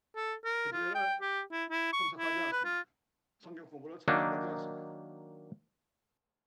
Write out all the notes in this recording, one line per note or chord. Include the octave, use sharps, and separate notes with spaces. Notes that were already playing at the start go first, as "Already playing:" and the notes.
A4
A#4
F4
G5
G4
E4
E4
C#6
E4
B4
F4
D#3 F#3 A#3 D4 D#4